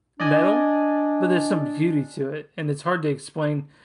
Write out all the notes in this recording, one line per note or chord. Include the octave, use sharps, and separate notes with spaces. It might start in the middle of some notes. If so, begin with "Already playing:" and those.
D4 D5 D#5 G#5